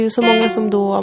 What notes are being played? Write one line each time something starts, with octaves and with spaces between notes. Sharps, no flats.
F#3 F4
F#4